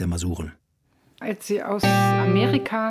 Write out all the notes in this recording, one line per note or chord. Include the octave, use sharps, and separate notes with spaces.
A#2 G3 G4